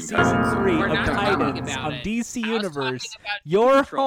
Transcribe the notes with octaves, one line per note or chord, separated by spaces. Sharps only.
F1 A#1 A#2 F6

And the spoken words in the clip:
season Titans. three We're of Titans on it. DC Universe, talking about your Doom Patrol.